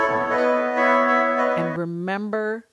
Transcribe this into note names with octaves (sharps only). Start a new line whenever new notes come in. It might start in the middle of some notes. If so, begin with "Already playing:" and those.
Already playing: E4 A4 C#5
B3
B3 B4 D#5
B3
E4 C#5 E5
B3
C#5 E5
B3
B4 D#5
B3